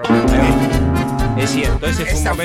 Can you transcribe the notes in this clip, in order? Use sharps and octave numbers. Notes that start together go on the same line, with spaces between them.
A#2
C3
C#3